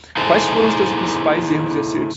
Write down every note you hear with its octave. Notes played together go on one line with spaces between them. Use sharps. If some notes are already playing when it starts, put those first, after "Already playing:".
D#4 E4 G#4 A4 C5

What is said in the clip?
Quais foram os teus principais erros e acertos?